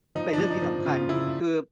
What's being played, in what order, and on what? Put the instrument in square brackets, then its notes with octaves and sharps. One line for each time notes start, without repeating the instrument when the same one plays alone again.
[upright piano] F3 [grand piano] D#4
[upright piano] F3 [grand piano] D4
[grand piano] D#4
[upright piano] F3
[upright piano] C#3 [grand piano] F4
[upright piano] C#3 [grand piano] E4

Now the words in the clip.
เป็นเรื่องที่สำคัญคือ